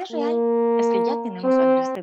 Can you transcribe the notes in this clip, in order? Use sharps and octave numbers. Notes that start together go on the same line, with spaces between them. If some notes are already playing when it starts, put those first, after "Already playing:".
A#3
C4